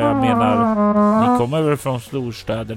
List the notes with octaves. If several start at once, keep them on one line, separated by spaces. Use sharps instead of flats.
D4
C#4
C4
B3
A#3
B3
A#3
A3
G#3
G#3
A3
A#3
B3